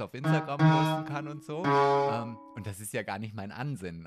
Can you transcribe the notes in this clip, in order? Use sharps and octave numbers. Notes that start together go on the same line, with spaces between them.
D#3
D#3
C#3